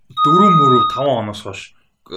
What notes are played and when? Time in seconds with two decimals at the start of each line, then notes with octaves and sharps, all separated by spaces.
0.17 D#6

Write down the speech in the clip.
4 мөрөв 5 оноос хойш